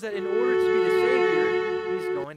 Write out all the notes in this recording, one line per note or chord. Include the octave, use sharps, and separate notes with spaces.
F#4 A4